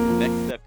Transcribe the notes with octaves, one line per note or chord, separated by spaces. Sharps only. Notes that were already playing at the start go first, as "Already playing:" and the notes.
Already playing: F2 A#3
F3